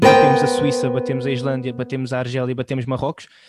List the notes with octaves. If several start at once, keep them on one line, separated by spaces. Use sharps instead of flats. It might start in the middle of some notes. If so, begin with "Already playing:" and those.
B3 A#4 C5 D#5 G5